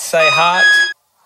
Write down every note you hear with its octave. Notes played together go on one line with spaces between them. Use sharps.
D#6
G#6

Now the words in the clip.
Say heart,